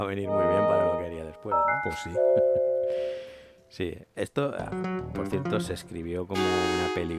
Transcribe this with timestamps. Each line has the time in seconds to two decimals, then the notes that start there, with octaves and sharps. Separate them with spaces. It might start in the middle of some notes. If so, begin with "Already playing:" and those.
0.25 E2 G#4 A#4 D#5
1.51 D5 D#5 G#5 A#5 E6
1.68 G#5 F#6 C7
2.14 F#4 C5 D5 E5
4.59 G#1
4.72 F#3
4.84 F#3
4.99 D#1
5.15 G2
5.32 C#3
5.45 F3
5.64 F1
6.35 D#4 F#4 G#4